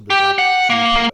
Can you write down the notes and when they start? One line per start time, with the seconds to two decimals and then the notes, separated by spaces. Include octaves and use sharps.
0.10 G4
0.38 F#5
0.70 A#3
0.96 A#3